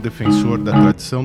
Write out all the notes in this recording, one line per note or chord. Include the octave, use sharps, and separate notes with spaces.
C#3 G#3 D#4
C#3 G#3 D#4